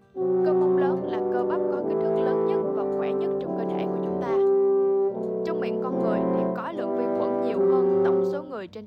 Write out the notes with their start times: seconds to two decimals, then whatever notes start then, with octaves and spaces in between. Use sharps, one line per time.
0.16 C3 F#3 C4 F#4
0.98 B2 G3 D4 F#4
1.80 E3 A3 E4 G4
2.62 D3 G3 C4 G4
3.43 D3 F#3 C4 E4 G4
4.25 G3 C4 G4
5.08 B2 F#3 A3
5.89 C3 F#3 A3 C4 E4
6.72 G3 B3 E4
7.54 F#3 C4 G4